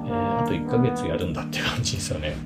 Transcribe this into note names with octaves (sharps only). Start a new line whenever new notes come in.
A#3
B3